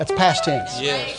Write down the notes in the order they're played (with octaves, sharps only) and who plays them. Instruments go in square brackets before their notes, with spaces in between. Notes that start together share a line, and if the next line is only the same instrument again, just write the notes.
[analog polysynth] G4
C#5
F#5
E5
F#5